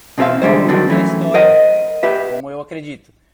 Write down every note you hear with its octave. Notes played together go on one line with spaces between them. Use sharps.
B2 C4 G#4 E5 F5
E2 D3 G3 G#3 C5
D3 D#3 F#3 C4 D4
F#2 E3 A3
A#4 C5 D#5 F#5
G4 B4 E5